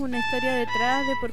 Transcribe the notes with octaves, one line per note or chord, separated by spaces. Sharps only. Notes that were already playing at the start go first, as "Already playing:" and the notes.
A5
B5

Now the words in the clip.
una historia detrás de por